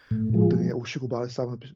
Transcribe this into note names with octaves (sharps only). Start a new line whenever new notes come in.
A2
F3 G#3